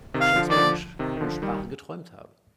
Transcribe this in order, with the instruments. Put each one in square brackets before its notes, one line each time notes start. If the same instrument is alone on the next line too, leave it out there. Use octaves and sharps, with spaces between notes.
[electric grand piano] C3 D#3
[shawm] F5
[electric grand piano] D3 F3
[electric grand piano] D#3 [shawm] D5
[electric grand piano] D3 F3
C3 D#3
D#3
D3 F3
D#3 G3